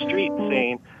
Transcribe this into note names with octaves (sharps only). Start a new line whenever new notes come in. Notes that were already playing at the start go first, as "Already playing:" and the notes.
Already playing: B3 C4 D4
G#3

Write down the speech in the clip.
street saying,